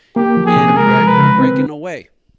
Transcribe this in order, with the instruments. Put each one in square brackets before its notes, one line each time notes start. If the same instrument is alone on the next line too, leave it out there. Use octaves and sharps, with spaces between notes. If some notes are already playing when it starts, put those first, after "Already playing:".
[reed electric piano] A#3 [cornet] G4
[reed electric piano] F3
[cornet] G#4
[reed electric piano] C3
[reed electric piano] G#3 [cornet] A#4
[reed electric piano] F3
[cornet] B4
[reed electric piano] C#3
C4